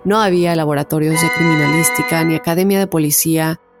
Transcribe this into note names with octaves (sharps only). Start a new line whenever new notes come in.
B3 B4 B5 C7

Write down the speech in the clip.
No había laboratorios de criminalística ni academia de policía.